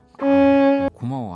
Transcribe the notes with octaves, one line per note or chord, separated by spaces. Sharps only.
C#4